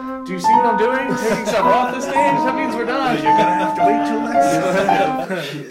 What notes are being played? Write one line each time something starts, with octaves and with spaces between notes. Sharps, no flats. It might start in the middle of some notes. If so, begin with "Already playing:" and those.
Already playing: C4
A5
B3 A#5
B3 B5
B3
C#4
D4 A#5
D#4
D#4
D#4
E4
D#4
A5
D4 F5
D4
C#4 F5
D4 G5
C#4
C4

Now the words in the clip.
Do you see what I'm doing? Taking stuff off the stage? That means we're done. You're gonna have to wait till next time.